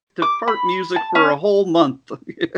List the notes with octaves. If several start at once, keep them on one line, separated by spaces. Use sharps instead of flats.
D6
B5
A5
C#4